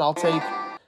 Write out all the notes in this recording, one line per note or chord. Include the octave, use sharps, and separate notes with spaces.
F3
D4
B3
G4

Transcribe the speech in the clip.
I'll take